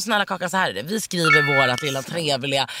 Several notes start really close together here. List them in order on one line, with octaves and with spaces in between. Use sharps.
F6 E6 C#7 A6